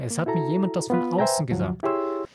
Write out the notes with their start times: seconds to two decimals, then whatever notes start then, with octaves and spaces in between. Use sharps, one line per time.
0.11 A#3
0.26 E4 F#4 A4 A#5
0.90 B3 F4 B4
1.18 B4 C5 E5 G5 G#5 A#5
1.51 D2 F3 F#3 F#4
1.83 E4 G4 G#4 C#5 C6 E6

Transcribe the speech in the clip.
Es hat mir jemand das von außen gesagt.